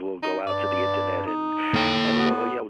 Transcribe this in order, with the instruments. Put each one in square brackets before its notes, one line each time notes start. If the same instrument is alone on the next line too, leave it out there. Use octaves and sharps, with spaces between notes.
[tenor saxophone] D#4
[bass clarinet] G2 [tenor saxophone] D5
[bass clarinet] D#4
[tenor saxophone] A2 [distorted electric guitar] A#3 G5
[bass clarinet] B3